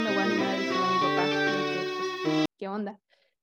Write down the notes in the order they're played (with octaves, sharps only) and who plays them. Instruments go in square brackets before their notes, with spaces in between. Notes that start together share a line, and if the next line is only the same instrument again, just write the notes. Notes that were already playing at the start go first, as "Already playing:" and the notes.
Already playing: [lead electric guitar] D#4
[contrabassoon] C3
A#2
[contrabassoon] C3 [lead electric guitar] E4
[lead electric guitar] F#4
[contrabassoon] D3 [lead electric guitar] G4
[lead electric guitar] A4
G4
F#4
[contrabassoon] D#3 [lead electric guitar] E4